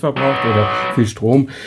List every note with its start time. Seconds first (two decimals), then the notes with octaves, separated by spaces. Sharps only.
0.17 F#3 B3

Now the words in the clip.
verbraucht oder viel Strom.